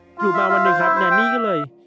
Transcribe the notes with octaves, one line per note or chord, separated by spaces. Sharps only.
F4 F5
E5
F4 F5
C5
E4 E5
C5
G5